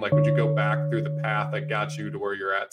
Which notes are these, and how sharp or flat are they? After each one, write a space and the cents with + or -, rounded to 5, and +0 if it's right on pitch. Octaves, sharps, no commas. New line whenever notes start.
D3 +40 C#5 +5